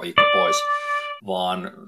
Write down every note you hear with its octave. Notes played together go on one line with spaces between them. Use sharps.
D5